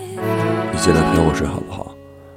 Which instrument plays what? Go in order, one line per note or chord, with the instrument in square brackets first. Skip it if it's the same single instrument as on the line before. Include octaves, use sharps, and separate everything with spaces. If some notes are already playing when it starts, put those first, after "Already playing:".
[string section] A2 A3 E4 [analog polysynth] F#3
[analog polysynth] E3
F#3
F#3
[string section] C#3 A3 C#4 F#4 [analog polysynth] E3